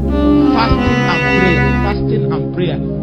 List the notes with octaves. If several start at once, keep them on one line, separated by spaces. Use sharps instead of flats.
D4
C4
B3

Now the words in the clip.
fasting and prayer, fasting and prayer.